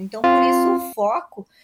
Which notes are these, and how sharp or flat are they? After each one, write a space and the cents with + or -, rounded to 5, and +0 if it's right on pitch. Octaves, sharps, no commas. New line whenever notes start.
C4 +10 F4 +0